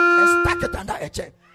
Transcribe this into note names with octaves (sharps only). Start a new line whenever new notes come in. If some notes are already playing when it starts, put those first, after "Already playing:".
Already playing: F4